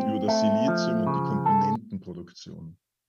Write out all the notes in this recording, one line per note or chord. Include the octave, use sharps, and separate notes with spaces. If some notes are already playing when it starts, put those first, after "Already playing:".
Already playing: C4
A3
F3
C#3
A4